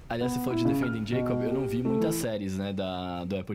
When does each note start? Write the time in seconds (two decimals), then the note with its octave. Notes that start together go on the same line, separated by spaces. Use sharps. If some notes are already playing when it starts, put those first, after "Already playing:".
0.21 B3
0.50 E4
0.65 C#3
0.82 F6
1.12 B2
1.51 G4
1.85 A3
2.00 E3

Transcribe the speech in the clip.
Aliás, você falou de Defending Jacob, eu não vi muitas séries, né, da, do Apple